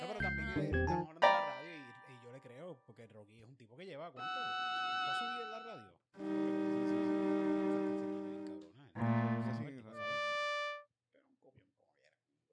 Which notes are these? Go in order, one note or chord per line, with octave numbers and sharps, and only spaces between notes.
C#2 G6 C7
D3 D#3 G3
D#1 E2 C4 G4 G#6
D#3 F3 G#5 A5
D5 G5 A#5 B5
F#5 E6
G3 D#4
A#2 A3
D5